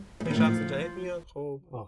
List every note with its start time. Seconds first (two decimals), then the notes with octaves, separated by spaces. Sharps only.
0.20 G#2
0.25 E2
0.30 D#3
0.35 A2
0.41 F3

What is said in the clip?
یه شخص جدید میاد خب